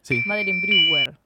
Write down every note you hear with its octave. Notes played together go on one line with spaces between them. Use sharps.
D7
D7 F#7